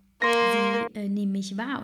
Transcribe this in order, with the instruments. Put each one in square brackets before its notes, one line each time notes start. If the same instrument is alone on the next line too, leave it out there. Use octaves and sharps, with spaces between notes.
[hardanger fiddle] A#3 A#4 [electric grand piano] C6 A#6